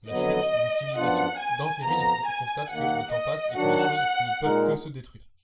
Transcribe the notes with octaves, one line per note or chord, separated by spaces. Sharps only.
F2 D3 F#3 B3 D#5
F#2 F3 B3 D4 F4 F#5
G#5
F2 F3 B3 A#5
G#5
D#2 D#3 A#3 F#5
D#5
D#3 F#3 D4 F#4 F#5
A#2 G#3 D#4 A#4